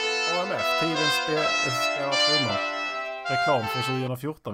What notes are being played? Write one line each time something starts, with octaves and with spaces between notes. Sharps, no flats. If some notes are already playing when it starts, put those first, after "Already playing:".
Already playing: B3 F4 A4
E5
C5
G3 D4 F4 E5
D5
E5
C4 G4
F5
A4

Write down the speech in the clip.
AMF, tiden spe, spelar trummor. Reklam från 2014.